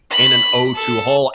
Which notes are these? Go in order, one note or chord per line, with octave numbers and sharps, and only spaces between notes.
B5
A4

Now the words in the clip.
in an 0 2 hole.